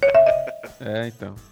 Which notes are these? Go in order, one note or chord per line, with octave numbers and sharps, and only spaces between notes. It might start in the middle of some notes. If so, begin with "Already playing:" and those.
C#5
E5
D#5